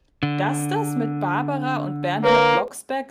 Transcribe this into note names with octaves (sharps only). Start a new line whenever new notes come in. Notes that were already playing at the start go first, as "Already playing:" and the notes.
D3
A#3 B4 C#5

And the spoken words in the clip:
dass das mit Barbara und Bernhard Blocksberg